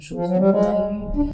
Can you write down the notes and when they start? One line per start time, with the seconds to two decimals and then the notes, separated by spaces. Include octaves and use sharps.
0.12 F3
0.25 F#3
0.37 G3
0.50 G#3
1.16 D4